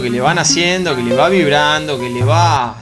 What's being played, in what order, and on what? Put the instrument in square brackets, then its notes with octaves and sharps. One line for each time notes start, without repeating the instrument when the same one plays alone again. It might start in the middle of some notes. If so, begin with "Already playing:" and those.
[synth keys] G#3
D#3
C#4
F3
C5
B5
A2